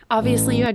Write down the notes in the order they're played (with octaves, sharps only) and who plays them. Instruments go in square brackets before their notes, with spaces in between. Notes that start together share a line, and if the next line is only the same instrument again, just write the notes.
[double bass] A1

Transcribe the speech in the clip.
obviously, you had